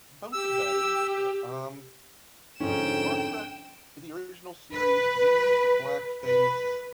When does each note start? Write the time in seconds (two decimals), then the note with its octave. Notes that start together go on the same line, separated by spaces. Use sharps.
0.33 G4 E6
2.60 F2 G#2 D3 C#4 G5 E7
4.72 B4
6.24 B4